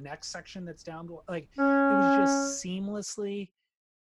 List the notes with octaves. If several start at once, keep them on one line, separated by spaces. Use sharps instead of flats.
C#4